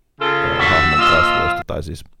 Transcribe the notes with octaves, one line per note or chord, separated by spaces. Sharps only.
C#3 F4 A4
D3 G3 F#4 E6
A#2 F3 F4 D#5